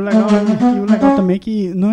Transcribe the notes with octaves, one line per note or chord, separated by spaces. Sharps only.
A3
G#3
A3
B3
A3
C#4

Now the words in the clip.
legal, e, e o legal também é que não,